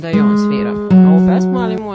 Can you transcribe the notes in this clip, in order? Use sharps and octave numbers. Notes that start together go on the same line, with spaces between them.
G#3
F#3